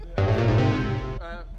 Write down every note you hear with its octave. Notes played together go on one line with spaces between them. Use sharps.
G2
A2
A#2
G#2
C3